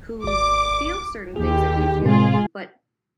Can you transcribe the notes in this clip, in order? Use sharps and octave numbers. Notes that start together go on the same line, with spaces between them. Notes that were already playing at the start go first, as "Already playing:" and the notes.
G#1 D5 D6
D#2 G4 G#4
A2 C3 G#3 C4 F4 G#4